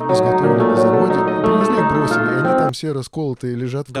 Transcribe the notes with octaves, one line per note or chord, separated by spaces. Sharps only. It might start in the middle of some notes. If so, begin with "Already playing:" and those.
Already playing: A3 D#4
F#3
D#4
A#2
A3
F#3
A4
D#4
D#5
A3
A4
D#4
A4
F4
D#5
C4